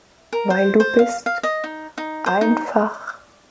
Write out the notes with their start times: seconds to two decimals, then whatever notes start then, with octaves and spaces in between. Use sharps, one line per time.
0.33 A#4
0.50 C5
0.80 C5
0.99 F5
1.26 F5
1.43 D#5
1.64 D#4
1.98 D#4
2.26 C5
2.41 D#4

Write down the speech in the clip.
weil du bist, einfach